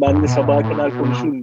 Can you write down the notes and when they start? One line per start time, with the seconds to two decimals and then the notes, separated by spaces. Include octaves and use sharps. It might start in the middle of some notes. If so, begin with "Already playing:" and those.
0.07 F#2
0.26 B2
0.46 A2
0.64 A2
0.84 B2
1.03 B2